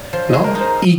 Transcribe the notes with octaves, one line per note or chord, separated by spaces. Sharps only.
F3 C5
G#4 D#5
A#4
D#4 A#4 C5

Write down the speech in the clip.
¿no? Y